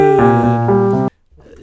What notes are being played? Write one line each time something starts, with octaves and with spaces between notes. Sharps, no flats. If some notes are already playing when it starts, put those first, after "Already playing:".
Already playing: G4
A#2
A#2
G3
C3